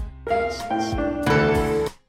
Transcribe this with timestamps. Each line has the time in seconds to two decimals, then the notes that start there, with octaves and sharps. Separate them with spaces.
0.27 A#4 F5
0.70 A2 G5
0.98 D4
1.26 D2 E3 A4